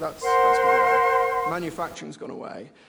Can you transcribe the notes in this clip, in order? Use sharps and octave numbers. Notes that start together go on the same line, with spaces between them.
A#4 C5 F#5 C6